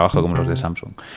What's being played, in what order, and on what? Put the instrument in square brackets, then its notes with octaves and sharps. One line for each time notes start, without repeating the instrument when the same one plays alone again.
[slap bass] D3
C3